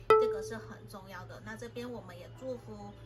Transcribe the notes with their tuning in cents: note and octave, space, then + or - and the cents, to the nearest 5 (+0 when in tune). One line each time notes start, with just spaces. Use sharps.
A4 -15